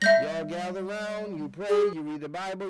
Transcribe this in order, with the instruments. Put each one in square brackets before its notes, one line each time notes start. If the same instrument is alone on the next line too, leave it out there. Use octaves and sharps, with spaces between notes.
[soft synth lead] G3 [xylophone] E5 G6 A#6
[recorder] G#4